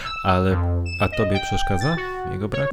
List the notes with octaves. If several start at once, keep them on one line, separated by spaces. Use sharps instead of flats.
E6
F2
E7
D#5
G5
A6
F#4
C#5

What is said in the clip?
Ale a tobie przeszkadza jego brak?